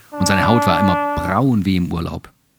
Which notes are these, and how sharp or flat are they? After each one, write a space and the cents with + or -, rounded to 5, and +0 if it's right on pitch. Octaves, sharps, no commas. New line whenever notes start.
D4 -20